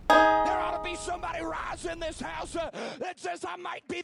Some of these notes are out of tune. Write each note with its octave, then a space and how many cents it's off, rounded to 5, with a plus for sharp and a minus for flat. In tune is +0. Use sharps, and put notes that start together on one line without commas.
D#4 +25 G#4 +0